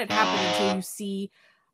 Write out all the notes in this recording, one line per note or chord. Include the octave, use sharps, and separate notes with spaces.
G#2
F#2
G#2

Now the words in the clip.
it happen until you see